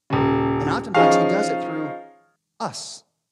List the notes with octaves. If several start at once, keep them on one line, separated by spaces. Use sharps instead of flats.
D#1 C#3
F3 C#4 D#4 G#4 F5